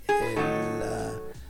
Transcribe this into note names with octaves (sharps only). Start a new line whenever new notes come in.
G#4
B4
D#3 F#3 A3 D#4 A4